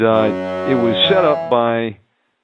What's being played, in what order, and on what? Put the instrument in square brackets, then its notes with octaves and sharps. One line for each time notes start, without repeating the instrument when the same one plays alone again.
[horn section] F#2 F#3
E3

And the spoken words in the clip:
uh, it was set up by